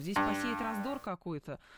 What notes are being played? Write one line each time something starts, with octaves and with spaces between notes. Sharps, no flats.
G2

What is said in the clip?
Здесь посеет раздор какой-то,